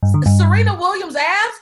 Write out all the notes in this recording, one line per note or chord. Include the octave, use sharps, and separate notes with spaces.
G2
D3
G2